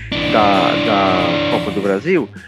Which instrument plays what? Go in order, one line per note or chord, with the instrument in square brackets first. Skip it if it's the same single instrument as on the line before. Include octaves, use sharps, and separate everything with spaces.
[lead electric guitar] E3 D4